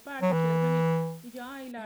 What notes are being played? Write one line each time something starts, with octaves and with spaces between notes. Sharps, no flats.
F#3
E3